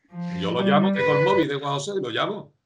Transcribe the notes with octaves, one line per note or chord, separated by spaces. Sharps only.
F3
G3
B4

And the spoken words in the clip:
Yo lo llamo, tengo el móvil de José y lo llamo.